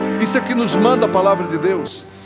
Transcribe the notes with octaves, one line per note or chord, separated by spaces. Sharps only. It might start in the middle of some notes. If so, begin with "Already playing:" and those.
Already playing: G3 C4 D#4 A4
F3 A3 D4 A4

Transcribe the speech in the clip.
Isso é o que nos manda a palavra de Deus.